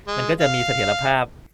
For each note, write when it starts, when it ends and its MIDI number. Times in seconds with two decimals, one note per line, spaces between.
0.07 0.32 56
0.40 1.11 77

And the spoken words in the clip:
มันก็จะมีเสถียรภาพ